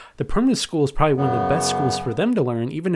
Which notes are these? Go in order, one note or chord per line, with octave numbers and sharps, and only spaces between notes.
F#2 C#3 B3